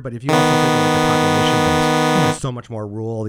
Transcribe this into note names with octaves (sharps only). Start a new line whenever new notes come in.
D#3 B3